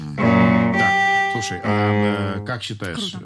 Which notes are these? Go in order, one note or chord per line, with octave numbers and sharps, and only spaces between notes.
F#2 A#2
G4
G#2